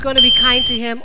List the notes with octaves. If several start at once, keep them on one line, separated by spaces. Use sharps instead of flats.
G7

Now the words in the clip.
going to be kind to him